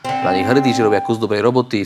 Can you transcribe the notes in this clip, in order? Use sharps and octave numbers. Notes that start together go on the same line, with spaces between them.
D3 C4 G5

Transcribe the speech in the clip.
na nich hrdý, že robia kus dobrej roboty.